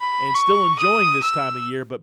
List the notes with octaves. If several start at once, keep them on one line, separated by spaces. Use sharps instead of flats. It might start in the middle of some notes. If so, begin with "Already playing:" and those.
Already playing: B5
C#6
D#6
E6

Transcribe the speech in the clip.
and still enjoying this time of year. But